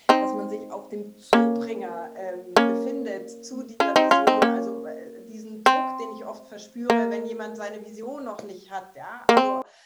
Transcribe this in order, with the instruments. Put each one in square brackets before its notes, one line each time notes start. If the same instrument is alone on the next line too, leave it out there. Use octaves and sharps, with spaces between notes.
[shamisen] C4 D#4
A#3 C#4
A#3 C#4
C#4 F4
C4 D#4
C#4 F4
C4 D#4
A#3 C#4
C4
A#3
A#3
C4